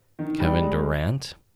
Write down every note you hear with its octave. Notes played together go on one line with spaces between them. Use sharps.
D#3
G3
G#3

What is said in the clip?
Kevin Durant.